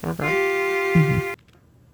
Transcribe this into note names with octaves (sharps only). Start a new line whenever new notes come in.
F4 G4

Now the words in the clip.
Okay.